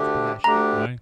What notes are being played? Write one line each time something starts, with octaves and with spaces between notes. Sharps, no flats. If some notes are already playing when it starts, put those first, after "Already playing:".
Already playing: D2 D3 A3 D4 G4
D2 D3 A3 D4 G4 A#5